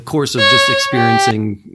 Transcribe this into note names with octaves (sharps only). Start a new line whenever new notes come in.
C#5
G4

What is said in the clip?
course of just experiencing,